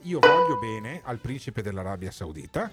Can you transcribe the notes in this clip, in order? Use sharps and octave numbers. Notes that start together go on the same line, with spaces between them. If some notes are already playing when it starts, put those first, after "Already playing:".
B4